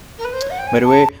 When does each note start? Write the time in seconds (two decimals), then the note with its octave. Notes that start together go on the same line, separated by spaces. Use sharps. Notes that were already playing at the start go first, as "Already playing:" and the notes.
0.18 A#4
0.24 B4
0.33 C5
0.41 C#5
0.50 F#5
0.58 G5
0.67 G#5
0.84 A5